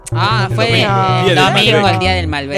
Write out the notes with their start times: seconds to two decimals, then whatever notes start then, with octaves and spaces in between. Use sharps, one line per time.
0.12 A#2
0.31 B2
0.50 A#2
0.70 A#2
0.89 B2
1.08 B2
1.27 C3
1.47 C#3
1.66 B2
1.86 A2
2.05 F2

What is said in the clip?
Ah, El fue el, domingo. Día el del domingo, Malbec. el día del Malbec.